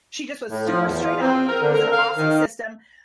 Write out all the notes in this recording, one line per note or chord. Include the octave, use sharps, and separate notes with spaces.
A2
F3
E2
F4
C4
A#4
D3
A#4
F5
D#3